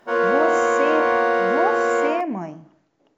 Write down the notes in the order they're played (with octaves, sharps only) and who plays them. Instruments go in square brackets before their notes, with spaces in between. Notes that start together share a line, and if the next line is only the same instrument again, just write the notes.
[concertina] A#3 B3 F4 A#4 C#5 F#5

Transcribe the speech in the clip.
você você, mãe,